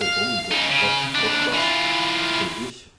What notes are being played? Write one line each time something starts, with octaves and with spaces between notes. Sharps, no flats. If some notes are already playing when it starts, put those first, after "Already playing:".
F5
C#3 D#4
C#3
D#2 D4
E3 F4